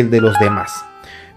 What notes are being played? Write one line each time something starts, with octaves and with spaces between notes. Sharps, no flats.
F6
F#6
G#5
D#6
E6